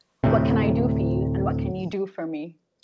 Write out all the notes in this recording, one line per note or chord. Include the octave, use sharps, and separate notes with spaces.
D2 A2 C3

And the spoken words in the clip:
"What can I do for you?" and "What can you do for me?"